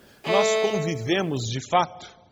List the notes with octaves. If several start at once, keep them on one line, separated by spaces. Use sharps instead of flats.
A3